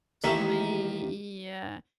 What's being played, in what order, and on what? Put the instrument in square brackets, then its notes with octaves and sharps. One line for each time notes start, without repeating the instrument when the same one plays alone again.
[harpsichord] A1 D#2 D#3 A#3 E5 G#5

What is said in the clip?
Sånn i, i, eh,